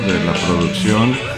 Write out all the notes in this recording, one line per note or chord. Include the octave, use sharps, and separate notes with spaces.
G3
G#3
G3
G3
F#3